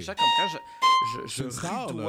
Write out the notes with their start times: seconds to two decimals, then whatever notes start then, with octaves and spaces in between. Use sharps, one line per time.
0.19 A#5
0.82 C6